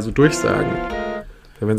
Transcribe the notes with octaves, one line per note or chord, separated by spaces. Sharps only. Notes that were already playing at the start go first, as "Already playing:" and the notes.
F3 B3 E4 F4
G#3 A3 F4 A#4 D#5 F5